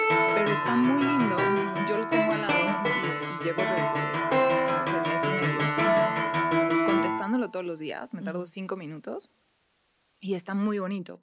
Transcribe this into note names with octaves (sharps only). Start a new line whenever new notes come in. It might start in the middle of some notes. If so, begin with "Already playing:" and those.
Already playing: A4
E2
E2
D3
B2
E2
B2
E2
B2 G4
E2
E2
E2
D3 E4
D3
E2 D4
E2
D3 B3
D3
D3
D3
E2 A3
D3
D3
E2
D3 C4
E2
E2
E2
E2
D3
D3
D3
E2 A3
D3
E2
E2
E3
E3
A2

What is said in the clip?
Pero está muy lindo. Yo lo tengo al lado y, llevo desde, pues no sé, mes y medio contestándolo todos los días. Me tardo cinco minutos y está muy bonito